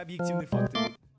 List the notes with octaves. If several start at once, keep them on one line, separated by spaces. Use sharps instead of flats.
F3
B2 G3 G#3
A3 A#3 C6 D6